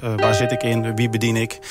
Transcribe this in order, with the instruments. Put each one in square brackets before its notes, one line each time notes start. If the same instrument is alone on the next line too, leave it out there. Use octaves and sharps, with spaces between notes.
[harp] G4 D#5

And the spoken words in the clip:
Uh, waar zit ik in? Wie bedien ik?